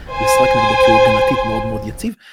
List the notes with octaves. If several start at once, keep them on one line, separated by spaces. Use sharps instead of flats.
C5 G#5